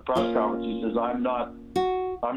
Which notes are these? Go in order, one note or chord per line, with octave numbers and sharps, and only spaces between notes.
A#3 C#4 F4
F#4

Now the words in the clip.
press conference. He says, "I'm not, I'm